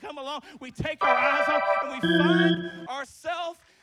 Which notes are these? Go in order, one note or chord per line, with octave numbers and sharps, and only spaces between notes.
D5 E5 G5 B5 D6
F3 E4 G6 G#6